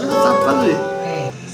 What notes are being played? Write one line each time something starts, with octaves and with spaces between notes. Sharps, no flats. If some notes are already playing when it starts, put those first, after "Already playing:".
Already playing: C#3 G3 B3
A4 C#5
C#5
B4
A4
G4 B4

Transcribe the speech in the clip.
já sabe fazer.